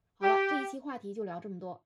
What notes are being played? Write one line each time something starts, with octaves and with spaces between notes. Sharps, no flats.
G4